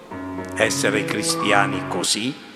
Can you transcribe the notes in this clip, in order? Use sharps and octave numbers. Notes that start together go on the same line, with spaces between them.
F#2
F#2
C#3
E3
E3
D6
C#6
C#3 D6
F#2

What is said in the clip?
Essere cristiani così?